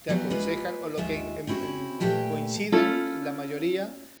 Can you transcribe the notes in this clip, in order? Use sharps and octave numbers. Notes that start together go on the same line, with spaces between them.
E3 F#3 G3 B3
G#3 A#3 E4 F4 B4
D#2 G#3 F4 E5
C4 C#4 E4 F#4 G#4
A#2 E3 A3 G4 G5 A5
C#4 E4 F4 A4